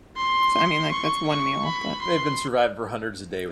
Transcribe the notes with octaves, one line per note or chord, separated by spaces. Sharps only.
C6
C#6
C#6
B5
C6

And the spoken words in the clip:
So I mean, like that's one meal, but They've been surviving for hundreds of days.